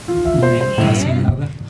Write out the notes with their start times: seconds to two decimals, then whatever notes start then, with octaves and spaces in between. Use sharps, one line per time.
0.08 F4
0.25 E5
0.42 C5
0.60 C5
0.78 A2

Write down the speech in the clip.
Muy bien, casi nada.